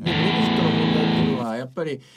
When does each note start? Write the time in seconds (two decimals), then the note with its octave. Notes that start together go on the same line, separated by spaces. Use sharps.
0.06 E2 A2